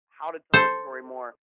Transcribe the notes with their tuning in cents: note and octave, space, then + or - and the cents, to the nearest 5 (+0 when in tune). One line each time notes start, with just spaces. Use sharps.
A4 +0 C5 +0